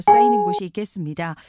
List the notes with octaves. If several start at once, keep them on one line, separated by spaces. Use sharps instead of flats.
G#4 G#5